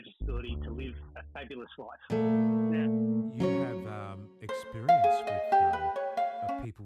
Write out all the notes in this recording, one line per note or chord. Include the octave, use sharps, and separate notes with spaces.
G#1
D2
A#2 A3
F#3 C#4 C#5
C5
F5
G#4
D#5
G4
B4
C#5
F5
C#4